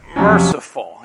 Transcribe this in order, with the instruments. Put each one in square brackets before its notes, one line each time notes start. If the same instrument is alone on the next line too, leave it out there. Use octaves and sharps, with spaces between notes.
[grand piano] F2 C3 F#3 C#4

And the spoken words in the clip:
merciful.